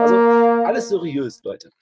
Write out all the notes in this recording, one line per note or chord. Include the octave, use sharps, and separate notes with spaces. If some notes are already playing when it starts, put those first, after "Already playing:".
Already playing: A#3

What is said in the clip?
Also alles seriös, Leute.